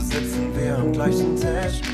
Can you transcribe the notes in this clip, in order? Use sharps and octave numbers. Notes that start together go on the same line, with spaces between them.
F#2
B3
D#3
B3
D#2 D#3 D#4
F#3 F#4
D#3